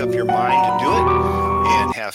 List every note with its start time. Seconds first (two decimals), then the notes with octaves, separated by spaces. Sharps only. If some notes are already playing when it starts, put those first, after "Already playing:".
Already playing: A#2 F#3 D5
0.29 F#5
0.49 A#5
0.69 B5
0.87 E2 B2 G3 C#6
1.07 D6
1.26 C#6
1.46 C#6
1.66 A#5